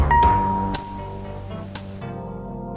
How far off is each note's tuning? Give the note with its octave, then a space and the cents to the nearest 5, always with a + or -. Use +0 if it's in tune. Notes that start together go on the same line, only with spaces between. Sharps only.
A#5 +20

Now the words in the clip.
nenhum.